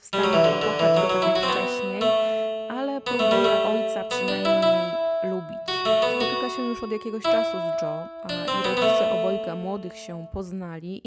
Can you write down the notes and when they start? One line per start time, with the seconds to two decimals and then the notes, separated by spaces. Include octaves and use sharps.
0.13 G3
0.24 F#3
0.33 E3
0.44 D3
0.62 D3
0.79 E3
0.97 F#3
1.10 F#3
1.22 E4
1.36 F#4
1.43 C4
1.49 B3
2.01 A3
3.07 B3
3.19 A3
3.31 G3
3.45 A3
4.11 B3
4.28 D4
4.45 E4
4.63 E4
5.68 F#4
5.85 A3
6.02 B3
6.21 F#4
7.25 E4
8.29 D4
8.48 C4
8.64 B3
8.77 B3
8.82 A3